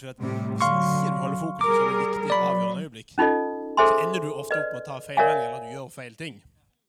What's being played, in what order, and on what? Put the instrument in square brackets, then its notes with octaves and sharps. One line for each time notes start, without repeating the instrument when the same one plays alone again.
[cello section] A2 C3 G3
[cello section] D3 F#3 [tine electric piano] F5 C6 C#6
[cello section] G3 G#4 A#4 [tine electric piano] D6
[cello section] F#3 [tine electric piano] D5 B5
[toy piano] C#4 D#4 F4 A4 D#5
G#4 A4 C5 E5 G#5 C6
B4 D5 D#5
A#4 C#5 D5 E5 F5 G#5